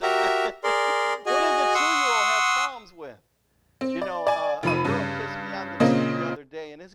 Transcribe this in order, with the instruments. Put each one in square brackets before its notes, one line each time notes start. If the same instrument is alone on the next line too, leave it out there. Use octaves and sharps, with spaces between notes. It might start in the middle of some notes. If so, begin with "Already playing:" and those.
[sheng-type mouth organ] F#4 G4 A#4 E5 A#5
G#4 A#4 D5 C6
F#4 G#4 D#5 G#5
F#5 C6 C#6 D#6 E6
[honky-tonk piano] C4
D5
D5 G#5
F1 F3 B5 D#7
G2 C#3
A#2 C#3 A#3 C4 D#5